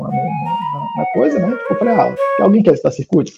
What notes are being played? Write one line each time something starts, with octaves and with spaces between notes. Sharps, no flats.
F#5
G#5
A#5
B5
A#5
F#5
D#5
C#5
A#4
C#5
B4
C#5